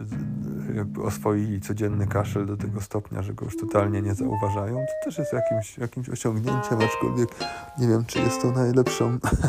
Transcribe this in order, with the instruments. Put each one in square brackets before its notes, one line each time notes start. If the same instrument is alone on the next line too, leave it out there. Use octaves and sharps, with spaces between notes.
[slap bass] D3 E3 G#3 B3
G2 B2 E3
G#2 G3 G#3
[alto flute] E4
C4
A5
D#5
D5
E5
[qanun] G#3
A#4 C5 D#5 G#5
F5 G#5
C4 A4 C5 A#5
G4 A4 C#6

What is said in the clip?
jakby oswoili codzienny kaszel do tego stopnia, że go już totalnie nie zauważają. To też jest jakimś, jakimś osiągnięciem, aczkolwiek nie wiem, czy jest to najlepszą